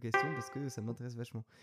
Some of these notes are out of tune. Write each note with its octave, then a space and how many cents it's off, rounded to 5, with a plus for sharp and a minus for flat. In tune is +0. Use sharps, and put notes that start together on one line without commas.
G4 +0 C5 +0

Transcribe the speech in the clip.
questions Parce que ça m'intéresse vachement.